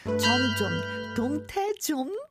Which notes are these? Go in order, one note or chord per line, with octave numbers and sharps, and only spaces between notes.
G2 A3 B4
B5 F6 G6